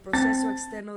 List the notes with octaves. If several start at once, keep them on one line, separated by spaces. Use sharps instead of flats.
C4 A5 A6